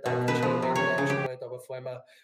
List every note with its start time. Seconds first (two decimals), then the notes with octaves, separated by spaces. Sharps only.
0.06 B2
0.28 B4
0.43 F3
0.62 C3
0.76 C#5
0.98 C#3
1.10 G4